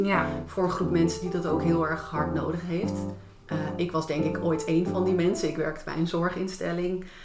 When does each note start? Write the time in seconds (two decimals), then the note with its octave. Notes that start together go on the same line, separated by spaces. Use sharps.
0.13 E2 D3 F3 E5
0.58 C5
0.81 E2 D3 F3
1.03 A4
1.26 G4
1.48 E2 D3 F3 G4
2.15 E2 D3 F3
2.83 G2 F3
3.51 G2 F3
4.19 G2 F3 A4
4.53 A4
4.86 G2 F3 G4
5.08 F4
5.31 E4